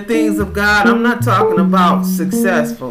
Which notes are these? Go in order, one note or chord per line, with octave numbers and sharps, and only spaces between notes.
D#4
D#2
A#3
A#2
A4
F#3
A#3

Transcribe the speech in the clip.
things of God. I'm not talking about successful.